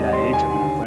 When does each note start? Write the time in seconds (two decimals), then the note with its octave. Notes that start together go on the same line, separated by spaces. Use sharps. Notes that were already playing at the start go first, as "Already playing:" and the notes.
Already playing: D#2 C3 G3 D5 D#5
0.13 G3 C6
0.33 D#2 G#5
0.54 D3